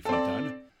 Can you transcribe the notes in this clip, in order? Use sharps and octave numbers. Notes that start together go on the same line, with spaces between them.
C4 A4 D5